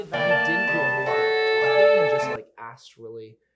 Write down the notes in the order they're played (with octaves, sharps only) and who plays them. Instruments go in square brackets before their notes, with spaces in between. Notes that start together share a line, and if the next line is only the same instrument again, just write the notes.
[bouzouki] A3 A#3 G5 [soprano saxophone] D5
[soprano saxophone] A5
[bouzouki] D#3 G3
[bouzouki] F#4 C#5 E5 [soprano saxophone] A4
[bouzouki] D5 F5 G#5
[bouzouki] A3 C4 [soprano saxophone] A4